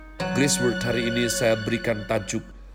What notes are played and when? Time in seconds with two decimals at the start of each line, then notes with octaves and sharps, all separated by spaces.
0.20 F#3 C#5 F#6 A6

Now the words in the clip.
Grace Word hari ini saya berikan tajuk